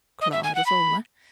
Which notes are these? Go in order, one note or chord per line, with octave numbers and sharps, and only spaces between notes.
D#5
E5
G#5
F#5
B5